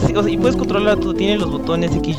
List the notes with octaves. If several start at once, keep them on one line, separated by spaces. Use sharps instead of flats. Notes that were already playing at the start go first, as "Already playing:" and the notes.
Already playing: B2 B3
E4
E4
F#3
F#3
F#3
B3
E4
A3
A3
C4
C4
A3
D3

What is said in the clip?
sí, o sea, y puedes controlar todo, tiene los botones X,